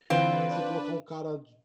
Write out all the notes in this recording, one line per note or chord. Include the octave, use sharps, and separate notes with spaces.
D3 E3 C4 F4 B4
D4 B4